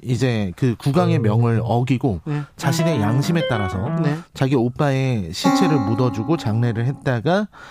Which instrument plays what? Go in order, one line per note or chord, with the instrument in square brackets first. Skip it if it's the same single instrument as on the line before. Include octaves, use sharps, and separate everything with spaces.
[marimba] A#2
[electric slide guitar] E3
E4
D3
G2
C5
F#4
A#2
E3
[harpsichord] C4 C#4